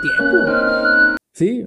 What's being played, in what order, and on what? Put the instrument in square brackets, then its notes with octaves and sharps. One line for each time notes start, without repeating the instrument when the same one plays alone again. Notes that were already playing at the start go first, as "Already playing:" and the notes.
Already playing: [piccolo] F#6
[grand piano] A#3 C#4
[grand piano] C4 D#4 [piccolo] F6
[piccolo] F6
F#6